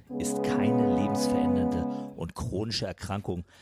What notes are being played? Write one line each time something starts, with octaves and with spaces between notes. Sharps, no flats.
C#3 G#3 B3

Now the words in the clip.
ist keine lebensverändernde und chronische Erkrankung,